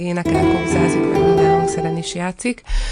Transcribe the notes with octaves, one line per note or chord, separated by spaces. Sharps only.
D2 E4
F#4
E4
D3 G3 B3
D2 G4
G4